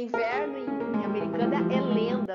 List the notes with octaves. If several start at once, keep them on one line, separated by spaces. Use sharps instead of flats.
A#4
G#4
C#4
A#3
G#3
G3
E3
E3
G3
F3
F3
G#3
G#3
G3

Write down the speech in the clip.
inverno em Americana é lenda,